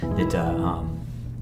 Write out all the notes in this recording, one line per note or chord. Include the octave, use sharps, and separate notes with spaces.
E2
G#2
E3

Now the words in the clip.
that. Uh, um,